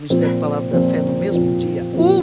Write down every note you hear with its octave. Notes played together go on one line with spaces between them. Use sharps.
A#2 F3 C4
A#2 F3 C4
A#2 F3 C4
A#2 F3 C4